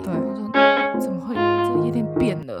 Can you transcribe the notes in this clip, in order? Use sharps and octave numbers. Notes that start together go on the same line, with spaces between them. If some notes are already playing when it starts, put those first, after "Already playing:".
Already playing: F#2
C4
G#3 C#4
C4
G#2 F4
D#3
D#3